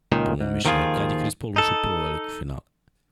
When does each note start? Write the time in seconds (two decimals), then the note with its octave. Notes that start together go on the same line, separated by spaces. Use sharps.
0.12 C#2 A#2 D#3
0.40 G#2
0.65 D#2 D#3 F3 D#4 F4 G#4
1.56 D#4 A4